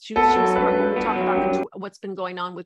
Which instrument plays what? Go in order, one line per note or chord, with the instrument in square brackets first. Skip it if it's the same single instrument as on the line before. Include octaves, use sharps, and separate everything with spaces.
[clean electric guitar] B3 [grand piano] A4
[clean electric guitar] F#3
[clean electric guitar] G2 [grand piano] B4
[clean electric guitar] G2
B3
F#3
[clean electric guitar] G2 [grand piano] G4